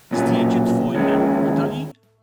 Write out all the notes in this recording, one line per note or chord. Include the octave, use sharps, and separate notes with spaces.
B1 A#2 F#3 C#4
D#2 D#3 G#3 C#4